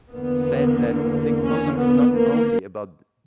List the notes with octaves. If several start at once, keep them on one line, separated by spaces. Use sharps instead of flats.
E2 D3 A#3 B3
C#4
B3
A#3